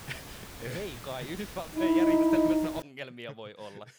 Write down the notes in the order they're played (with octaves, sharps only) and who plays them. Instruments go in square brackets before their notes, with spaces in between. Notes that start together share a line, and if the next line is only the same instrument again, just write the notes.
[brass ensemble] D#4 [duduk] E4